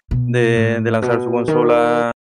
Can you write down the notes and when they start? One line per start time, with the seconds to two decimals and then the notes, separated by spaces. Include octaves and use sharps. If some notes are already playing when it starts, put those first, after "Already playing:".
0.11 B2
0.57 A2
1.02 B2
1.48 D#3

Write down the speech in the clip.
de, lanzar su consola.